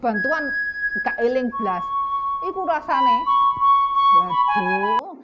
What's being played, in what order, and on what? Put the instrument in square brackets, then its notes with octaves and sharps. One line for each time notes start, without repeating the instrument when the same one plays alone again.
[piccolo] G#6
C#6
B5
C#6
C#6
C#6
B5
G#5
G#5
B5